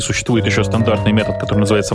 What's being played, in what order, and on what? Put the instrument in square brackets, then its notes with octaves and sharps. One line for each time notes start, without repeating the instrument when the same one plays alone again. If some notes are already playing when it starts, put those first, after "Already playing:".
Already playing: [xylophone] C#5
[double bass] G2 [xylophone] B4
[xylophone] C#5
D#5
A#5
D#5
E5
B4
C#5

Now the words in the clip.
существует еще стандартный метод, который называется